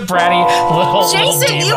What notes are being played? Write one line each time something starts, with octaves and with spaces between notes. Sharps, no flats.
F3 B3 D4 F4 C5
B4
A4
A4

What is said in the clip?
bratty little little Jason, diva. you